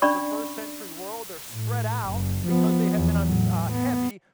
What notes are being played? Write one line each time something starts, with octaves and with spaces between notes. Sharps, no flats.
C#4 D4 D5 B5 C#6
A2
F#1
F3 B3
E2
A2 F#3
B3